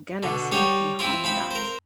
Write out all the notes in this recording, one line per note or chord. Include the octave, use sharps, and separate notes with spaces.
B2 D3
G3 D#4 C#5
C4 E4 F4
F3 C4 B5
A#4 C5